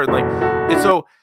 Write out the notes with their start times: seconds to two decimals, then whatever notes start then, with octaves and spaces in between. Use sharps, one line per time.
0.07 F#1 E2 B2 F#4 A4
0.41 F#4 A4
0.68 E4
0.74 D4 F#4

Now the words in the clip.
And like it's so